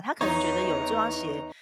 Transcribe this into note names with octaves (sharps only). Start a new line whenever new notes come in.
E2 D#4 B4 C#5 A#5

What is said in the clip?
他可能觉得有了这双鞋，